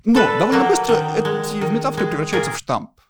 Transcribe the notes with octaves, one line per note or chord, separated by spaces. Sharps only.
D3 A4 B4
F#3 A#3
D#3
G#3
D#3
G#3
A#2 G#4 A#4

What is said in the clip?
Но довольно быстро эти метафоры превращаются в штамп.